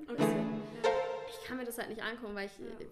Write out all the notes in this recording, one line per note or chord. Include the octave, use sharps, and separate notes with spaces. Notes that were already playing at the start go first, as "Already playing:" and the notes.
D3 E3 A3 G#4
A4 A#4 C5 F5